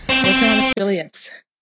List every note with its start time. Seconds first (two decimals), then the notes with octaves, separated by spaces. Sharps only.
0.09 C4
0.24 C4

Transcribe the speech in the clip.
working on affiliates,